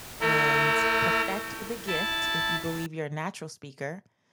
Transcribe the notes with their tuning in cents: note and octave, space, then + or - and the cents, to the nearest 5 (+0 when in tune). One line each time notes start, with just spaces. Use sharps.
A3 +25 E4 +0 A#4 -35
E4 +0 A5 +0